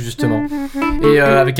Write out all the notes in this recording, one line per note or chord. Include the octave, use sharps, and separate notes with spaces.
D4
D4
C#4
C#4
D4 E4
A3 E4
G#4
A3
F#4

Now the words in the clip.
justement. Et euh, avec